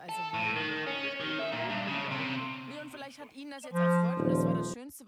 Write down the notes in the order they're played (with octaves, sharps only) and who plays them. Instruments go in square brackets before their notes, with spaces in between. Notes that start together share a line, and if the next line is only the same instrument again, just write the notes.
[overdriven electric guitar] A4
A2
D#3
C#4
D#3
E5
A#2
G2
C#3
C3
[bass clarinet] F3
[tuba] D#1 [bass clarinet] F3